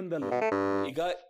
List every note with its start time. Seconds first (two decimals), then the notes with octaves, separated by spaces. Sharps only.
0.21 G2
0.31 B2
0.41 A3
0.52 G2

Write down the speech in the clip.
ಹೌದು. ಈಗ